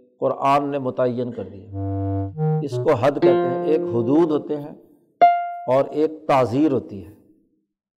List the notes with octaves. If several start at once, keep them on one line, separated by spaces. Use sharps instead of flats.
G2
D#3
B2
F3
F5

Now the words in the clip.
قرآن نے متعین کر دیا۔ اس کو حد کہتے ہیں، ایک حدود ہوتے ہیں اور ایک تعزیر ہوتی ہے۔